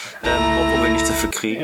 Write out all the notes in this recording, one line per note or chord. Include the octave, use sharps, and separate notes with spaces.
G1 C#2 A3 E4 A#5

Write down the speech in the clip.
ähm, obwohl wir nichts dafür kriegen.